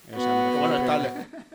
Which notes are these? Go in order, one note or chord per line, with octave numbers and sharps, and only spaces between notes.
B3 F#4